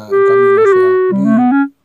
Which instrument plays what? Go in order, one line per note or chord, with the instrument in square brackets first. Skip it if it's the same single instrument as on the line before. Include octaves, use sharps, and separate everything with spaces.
[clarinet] G4
A4
G4
F#4
G3
A3
B3
C#4